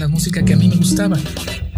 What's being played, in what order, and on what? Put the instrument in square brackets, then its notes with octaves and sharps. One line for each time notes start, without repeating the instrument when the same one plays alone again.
[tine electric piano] F#3
[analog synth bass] A2 [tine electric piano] F#3
[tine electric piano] F#3
D#4